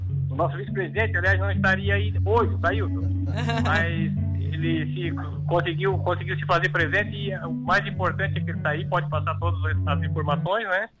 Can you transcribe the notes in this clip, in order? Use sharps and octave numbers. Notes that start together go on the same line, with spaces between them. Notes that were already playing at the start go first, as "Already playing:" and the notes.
Already playing: F#2
C#3
C#3
C#3 A3
F#2
F#2
C#3 G3
F#2
F#2
B3
F#2 A3
C#4
F#2
C#4
F#2
D4
C#4
D4
D3
B3
F#2
A3
D3
G3
F#2 A3
D3
B3
D3
F#2 C#4
D3
D3
G2
D3
D3
G2 C#4
A3
D3
A3
D3
B3
D3 A3
F#3
G2
D3
G2
E3
D3 F#3
D3
G2
F#2
F#2
E3
D3
D3 E3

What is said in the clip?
o nosso vice-presidente, aliás, não estaria aí hoje, o Cailton. Mas ele se conseguiu, conseguiu se fazer presente e o mais importante é que ele está aí, pode passar todas as informações, né?